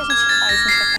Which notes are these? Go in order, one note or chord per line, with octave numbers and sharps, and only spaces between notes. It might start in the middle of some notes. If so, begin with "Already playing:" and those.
Already playing: D6 F6
G#6
A6
A#6
C7